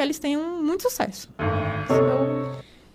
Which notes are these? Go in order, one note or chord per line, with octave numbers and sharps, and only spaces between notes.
G#1 D2
C3 A4 C#5 D#5